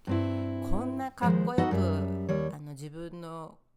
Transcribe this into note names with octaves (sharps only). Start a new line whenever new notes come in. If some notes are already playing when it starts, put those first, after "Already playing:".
G2 C4 E4
D#2 D#3 F3 G#3 C5
B3 D#4 F#4 A4 D#5 F#5
F#2 G3 E5
D#2 G3 C#5